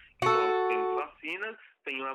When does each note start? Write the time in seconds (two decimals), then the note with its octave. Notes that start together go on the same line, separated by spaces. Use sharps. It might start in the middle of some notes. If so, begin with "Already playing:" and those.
0.22 F#4 A4